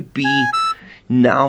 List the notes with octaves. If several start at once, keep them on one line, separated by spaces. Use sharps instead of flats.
G#5
E6